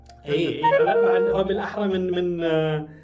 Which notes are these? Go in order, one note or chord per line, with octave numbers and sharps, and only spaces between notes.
A#5
C#5
A#4
G5
A#4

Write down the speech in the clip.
اي اي هو بالأحرى من من آه،